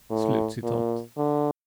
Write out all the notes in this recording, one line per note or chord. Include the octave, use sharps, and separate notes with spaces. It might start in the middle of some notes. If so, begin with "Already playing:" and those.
A2
A#2
D3